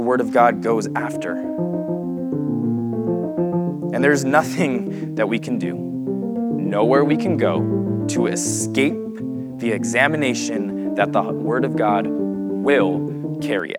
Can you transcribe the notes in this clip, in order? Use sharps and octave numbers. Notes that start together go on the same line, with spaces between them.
C4
C4
F3
C4
D3
D3
D#4
D#4
C4
D#4
F3
D#4
F3
C4
C4
D3
A#2
A#2
A#2
A3
F3
D#4
F3
F3
D3
F3
F3
F3
C3
C3
G3
G3
D#3
D#3
D#3
D#3
C3
F3
C3
C3
G3
A#3
A#3
D3
D#3
D#3
D#3
A#3
A2
G3
A2
G3
A2
D4
F3
D4
A2
A2
A3
A3
A3
C3
C3
C4
A#2
A#2
A#2
D4
A#3
D4
G3
D4
D#4
D3
A3
D3
D#3
D#3
D#3
A3
D4
G3
D4
G3
D4
D3
D3
D3
D#3
D4